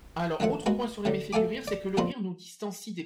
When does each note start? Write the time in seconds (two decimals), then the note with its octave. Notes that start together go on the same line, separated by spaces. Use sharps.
0.40 F#2 D#3 F3 A3 F#5
0.66 G#3 A#3 F#4
1.05 A2 D3 F#3
1.33 A3 A4 F5 G#5 D6
1.68 D5
1.97 F2 A#2 F3 A#4 B5 C6